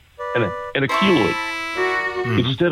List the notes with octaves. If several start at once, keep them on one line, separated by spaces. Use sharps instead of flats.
B4 D5
E4 C5 E5 A5 B5 C#6
F#4 A#4 D5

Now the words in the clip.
and a and a keloid mm-hmm. instead